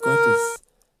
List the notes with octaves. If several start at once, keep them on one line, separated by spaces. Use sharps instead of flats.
A#4